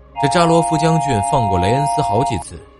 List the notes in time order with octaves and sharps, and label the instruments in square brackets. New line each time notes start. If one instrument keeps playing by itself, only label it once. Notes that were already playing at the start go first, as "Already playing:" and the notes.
[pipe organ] F5 G#5 A#5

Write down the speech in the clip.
这扎罗夫将军放过雷恩斯好几次。